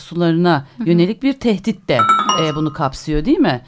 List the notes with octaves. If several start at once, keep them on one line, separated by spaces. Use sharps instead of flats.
E6
E6
D#6
C6